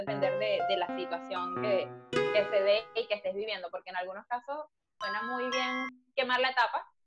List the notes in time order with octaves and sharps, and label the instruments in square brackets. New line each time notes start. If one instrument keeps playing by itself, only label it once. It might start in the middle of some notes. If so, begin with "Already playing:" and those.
[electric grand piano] C#3
C5
F5
C4
D#6
B2
[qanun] G#4 B4
[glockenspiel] C6 E6 G#6
C#6 B6 C7